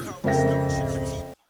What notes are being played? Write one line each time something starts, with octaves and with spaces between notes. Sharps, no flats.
F2 C#3 A#4 E5 G5 A#6